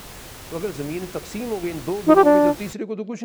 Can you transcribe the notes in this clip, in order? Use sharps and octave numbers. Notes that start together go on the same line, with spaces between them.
D#4
G4
D4